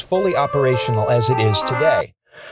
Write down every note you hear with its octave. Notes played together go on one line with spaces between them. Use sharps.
C5
D5
D5
C5
A4
G4
D#4
C4
D4